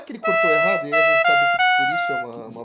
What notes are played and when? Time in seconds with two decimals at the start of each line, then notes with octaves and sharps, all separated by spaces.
0.25 E5
0.92 E5
1.24 F5
1.59 F#5
1.92 F5